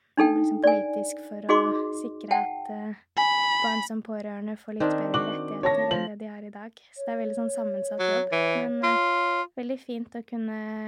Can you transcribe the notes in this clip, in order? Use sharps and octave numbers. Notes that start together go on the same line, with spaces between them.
D4 D#4 A4 G5
D5 G#5
D#4 F#4 G#4 D#5 C6 D6
F#5 G5 A5
G#5 B5
D#3 C4 D4
F#4 D6 F#7
C#5 A5 A#6
F3 F#7
C#5
F#3
E3
F4